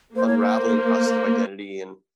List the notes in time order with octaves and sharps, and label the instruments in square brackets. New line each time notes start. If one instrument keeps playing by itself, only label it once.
[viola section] A#3 [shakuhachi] C5
[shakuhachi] C#5
C5